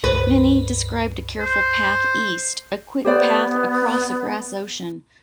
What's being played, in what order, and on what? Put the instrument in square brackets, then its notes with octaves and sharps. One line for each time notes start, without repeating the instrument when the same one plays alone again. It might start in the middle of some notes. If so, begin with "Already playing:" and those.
[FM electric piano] C#2 G2 [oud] B4
[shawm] C5
[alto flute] B3 [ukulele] G4 C5 D5